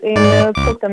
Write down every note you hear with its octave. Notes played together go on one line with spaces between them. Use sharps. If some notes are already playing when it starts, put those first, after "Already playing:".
G#2 D5
C#2 D6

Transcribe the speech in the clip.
Én szoktam